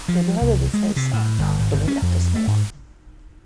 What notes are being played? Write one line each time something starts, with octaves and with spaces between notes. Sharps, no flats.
F3
C2
G#3
C3
A2
G1
G#1
G1
C#4
F2
A3
G#2